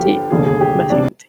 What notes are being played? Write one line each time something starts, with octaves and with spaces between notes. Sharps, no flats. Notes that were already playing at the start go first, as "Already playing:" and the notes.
Already playing: G1 G2 D3 F3 G4
F1 D#2 D3 G3 G#4
G#4
G4
C3 G3 D4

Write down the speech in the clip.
Sí, básicamente.